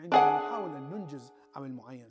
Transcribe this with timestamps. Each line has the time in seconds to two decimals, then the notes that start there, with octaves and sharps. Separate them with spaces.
0.12 D4 G#4 F#5